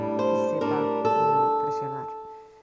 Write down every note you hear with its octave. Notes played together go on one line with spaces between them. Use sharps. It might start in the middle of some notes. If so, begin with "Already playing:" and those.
Already playing: A2 G3 D4
C5
A2 G3 D4 A#4
A4